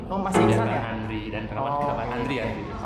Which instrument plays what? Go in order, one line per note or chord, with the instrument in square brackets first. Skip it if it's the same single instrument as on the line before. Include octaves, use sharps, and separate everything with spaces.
[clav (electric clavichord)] A2 E3 F#3 F4 G#4 A4